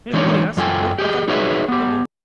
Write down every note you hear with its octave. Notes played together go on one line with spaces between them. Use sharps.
E3 F#3 G#3 D4 D#4 C#5
F#2 F#3 F4 A4 G5 G#5
G4 G#4 C#5 D#5
D#4 F#4 G#4 B4 C#5 E5
B3 G4